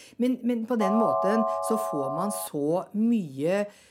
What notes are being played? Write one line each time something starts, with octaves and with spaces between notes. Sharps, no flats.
C#5 E5 F#5 G#5 C6 D6